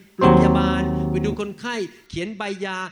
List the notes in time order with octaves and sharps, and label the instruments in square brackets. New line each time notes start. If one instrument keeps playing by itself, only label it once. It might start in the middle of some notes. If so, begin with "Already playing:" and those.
[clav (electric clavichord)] D#2 F#3 C4 C5